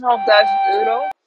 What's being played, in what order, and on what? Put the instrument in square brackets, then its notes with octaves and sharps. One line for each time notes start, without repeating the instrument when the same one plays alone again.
[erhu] G5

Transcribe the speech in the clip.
6.500 euro.